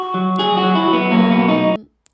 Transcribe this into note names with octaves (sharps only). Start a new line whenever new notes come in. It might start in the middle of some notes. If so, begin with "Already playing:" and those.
Already playing: F#4
F#3
F#3 G#4
F#4
F#3
E4
F#3
B3
F#3 A#3
B3
B2
D#4